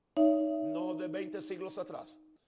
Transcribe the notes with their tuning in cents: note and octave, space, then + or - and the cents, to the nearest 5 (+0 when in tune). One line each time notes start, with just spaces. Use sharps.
D#4 +0 C#5 +35 E5 +20